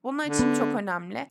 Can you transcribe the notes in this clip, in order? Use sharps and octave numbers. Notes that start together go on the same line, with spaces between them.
D3
B3